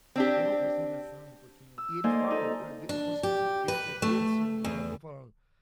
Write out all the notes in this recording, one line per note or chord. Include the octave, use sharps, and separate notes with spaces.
C4 D4 G4
E6
A#3 D#4 A4 C5 D5 G#5
D#4 A4
D4
G4
B4
A3
E2